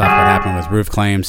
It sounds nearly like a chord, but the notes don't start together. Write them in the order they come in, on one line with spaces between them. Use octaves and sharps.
G3 G#4 F#4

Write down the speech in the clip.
off what happened with roof claims.